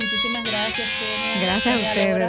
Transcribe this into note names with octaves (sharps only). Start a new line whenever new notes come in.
C#5
F#4 B4
C5 G#5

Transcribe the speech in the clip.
Muchísimas gracias, Kenia. Gracias a ustedes, Lora.